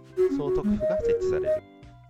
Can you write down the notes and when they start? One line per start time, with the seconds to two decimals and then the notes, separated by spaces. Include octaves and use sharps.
0.17 F#4
0.30 C#4
0.45 F#4
0.63 G#3
0.80 D#5
1.02 A#4
1.19 F#4
1.45 D#5